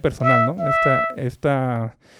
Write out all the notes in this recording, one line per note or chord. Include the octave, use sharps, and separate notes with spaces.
E5
E5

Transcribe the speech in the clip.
personal, ¿no? Esta, esta,